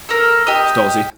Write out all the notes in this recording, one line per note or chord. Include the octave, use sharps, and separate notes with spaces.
A4 A#4
G4 D#5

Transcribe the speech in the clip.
Stolzy.